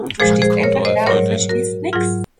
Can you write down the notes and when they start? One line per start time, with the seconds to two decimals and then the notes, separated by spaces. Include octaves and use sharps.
0.20 A#2 F3 G#3 G#4 C5
0.42 G#4 C5
0.63 A#4 C#5
0.85 C5 D#5
1.06 G#2 F#3 A#4 C#5
1.49 F#4 A#4
1.93 G#2 F#3 F4 G#4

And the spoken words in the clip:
Und du stehst einfach da und verstehst nichts.